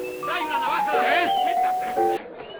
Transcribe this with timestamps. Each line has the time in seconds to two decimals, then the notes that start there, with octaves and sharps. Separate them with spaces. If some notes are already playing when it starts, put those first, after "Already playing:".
Already playing: D#4 F#4 B4
0.23 D6
0.41 A#5
0.54 A#5
0.66 A5
0.79 G#5
0.92 G4 A#4 D5 F#5
1.10 F5
1.27 G5
1.37 F#5
1.47 F5
1.57 F#5
1.97 F4 A4 C#5 G5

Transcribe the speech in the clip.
¡Trae una navaja! ¿Qué? ¡Quítate!